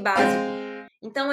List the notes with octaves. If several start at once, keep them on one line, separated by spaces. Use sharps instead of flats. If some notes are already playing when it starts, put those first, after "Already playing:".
G#3 C4 F5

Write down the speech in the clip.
básico. Então